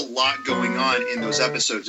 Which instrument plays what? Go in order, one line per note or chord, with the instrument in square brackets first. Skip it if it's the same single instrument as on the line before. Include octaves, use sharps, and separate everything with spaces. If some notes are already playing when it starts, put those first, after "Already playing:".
[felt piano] D#6 A6 C#7
F#3 B3 C6 F#6
B4
D3 D5 B6
D3 A#6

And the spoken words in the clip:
lot going on in those episodes.